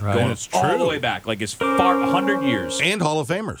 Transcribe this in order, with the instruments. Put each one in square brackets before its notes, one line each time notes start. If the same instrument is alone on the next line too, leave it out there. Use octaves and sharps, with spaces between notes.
[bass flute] C#4 [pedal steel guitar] A#4 C5 D6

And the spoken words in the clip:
Going Going it's all true. the way back, like as far 100 years And Hall of Famers.